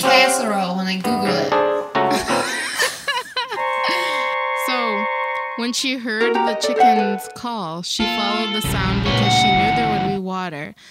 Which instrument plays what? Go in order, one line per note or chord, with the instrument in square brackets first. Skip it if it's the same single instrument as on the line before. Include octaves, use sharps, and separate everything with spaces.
[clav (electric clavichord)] C4 C#4 G4 C5 F5 F#5
A1 G2 B3
G#2 C#3 G3
D4 G#4 A4 C5 D5
C#2 A3 C#4 F#4 A4 A#5
D#2 A#2 A#3 C4 C#4 B4
[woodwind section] C5 D5 G#5 A#5 C6 C#6
[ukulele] E4 F#4 A#4
F#4 G4 A#5
D#5
A4 D5
A4 C5 E5 F#5
A4 B4
[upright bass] A#3 [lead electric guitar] F4 [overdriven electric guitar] A4
[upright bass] D#1 A#1 [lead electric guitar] C#3 G3
[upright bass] D2 A#2 [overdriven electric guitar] B3 C#5
[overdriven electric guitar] F#5
[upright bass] G#1 [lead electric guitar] D2 E3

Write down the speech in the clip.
casserole when I Google it. So, when she heard the chickens call, she followed the sound because she knew there would be water.